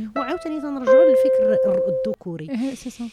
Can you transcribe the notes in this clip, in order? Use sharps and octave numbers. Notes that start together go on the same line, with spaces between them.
E5
C5